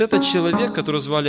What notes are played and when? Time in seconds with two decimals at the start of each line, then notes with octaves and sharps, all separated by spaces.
0.13 C#4
0.53 G#3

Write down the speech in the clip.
этот человек, которого звали